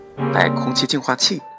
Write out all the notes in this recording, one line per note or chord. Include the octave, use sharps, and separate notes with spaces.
C#3 G3 A#3 C4 C#4